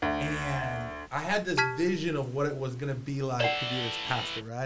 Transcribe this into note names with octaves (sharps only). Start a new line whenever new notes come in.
D2
G4 A5 F6 G#6 B6
E3 A4 D5 F#5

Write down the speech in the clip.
and I had this vision of what it was going to be like to be this pastor, right?